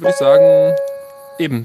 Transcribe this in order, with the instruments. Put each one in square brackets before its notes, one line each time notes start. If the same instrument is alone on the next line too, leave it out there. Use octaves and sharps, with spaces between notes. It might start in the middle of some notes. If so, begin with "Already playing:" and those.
[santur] C#5 G#5